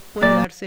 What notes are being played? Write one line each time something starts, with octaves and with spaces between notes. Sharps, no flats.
A#2 F#3 D5